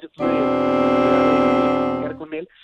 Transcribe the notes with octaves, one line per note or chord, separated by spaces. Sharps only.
E2 B2 C4 D4